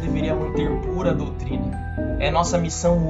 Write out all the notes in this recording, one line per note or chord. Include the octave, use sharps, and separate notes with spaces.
D3 G3 C4
D#4
F#4
D3 G3 C4 A4
A4
G4
F#4
D3 G3 C4
D3 G3 C4
A#2 A3 C4 D#4
D#4
F#4
C5
A#2 A3 C4